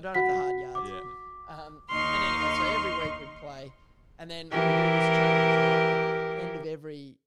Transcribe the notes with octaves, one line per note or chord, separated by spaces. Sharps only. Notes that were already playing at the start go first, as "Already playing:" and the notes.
F#4 F#5 B6
D6
D#2 D#4 C6 C#6 F6
E3 G4 A#4